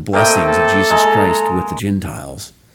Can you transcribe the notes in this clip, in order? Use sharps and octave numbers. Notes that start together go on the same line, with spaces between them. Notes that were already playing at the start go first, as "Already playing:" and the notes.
A3 A#3 C4 D#5 G5
A4
G#3 A#5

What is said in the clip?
blessings of Jesus Christ with the Gentiles,